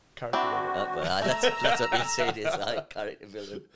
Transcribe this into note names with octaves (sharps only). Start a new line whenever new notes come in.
C4 D4 E4 F#4
A3 A#5 E6